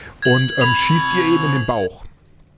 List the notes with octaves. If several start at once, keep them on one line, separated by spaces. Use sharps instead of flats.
G#6 F#7
C3 B5 F7